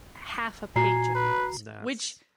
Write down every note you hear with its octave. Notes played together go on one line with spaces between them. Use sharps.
A#2 F#4 G#5 A#5 C7
B4